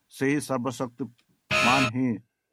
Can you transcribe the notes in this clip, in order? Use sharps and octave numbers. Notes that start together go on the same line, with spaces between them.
G#3 F4 D#5 E6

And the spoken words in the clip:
ସେହି ସର୍ବଶକ୍ତି ମାନ ହିଁ